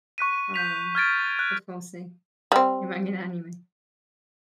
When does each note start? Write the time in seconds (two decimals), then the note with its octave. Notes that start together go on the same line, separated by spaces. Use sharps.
0.18 C#6 F#6 B6 D#7
0.54 G6 B6 F7
0.95 F6 G#6 A6 D7
1.39 F#6
2.52 G3 C4